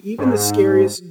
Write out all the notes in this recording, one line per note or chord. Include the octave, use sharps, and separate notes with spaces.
G#2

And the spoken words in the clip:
even the scariest,